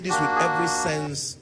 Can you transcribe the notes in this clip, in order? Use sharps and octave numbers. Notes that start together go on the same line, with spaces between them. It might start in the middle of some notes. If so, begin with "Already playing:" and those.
A#3 D4 F#4 G4
G#4
C#4 F#4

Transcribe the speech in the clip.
this with every sense